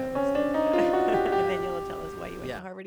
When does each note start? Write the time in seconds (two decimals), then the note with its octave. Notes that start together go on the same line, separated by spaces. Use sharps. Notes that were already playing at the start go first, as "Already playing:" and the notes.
Already playing: C4
0.15 C#4
0.35 D4
0.54 D#4
0.73 F4
0.93 F#4
1.13 G4
1.32 G4